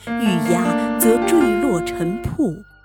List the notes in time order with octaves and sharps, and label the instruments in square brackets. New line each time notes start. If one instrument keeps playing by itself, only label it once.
[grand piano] A#3
A3
A#3
D4
F4
G4
G4
F4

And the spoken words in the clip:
遇崖则坠落成瀑。